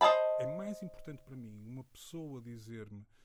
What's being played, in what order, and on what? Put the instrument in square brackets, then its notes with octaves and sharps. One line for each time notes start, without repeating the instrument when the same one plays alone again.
[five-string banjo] C5 D#5 F5 A5 B5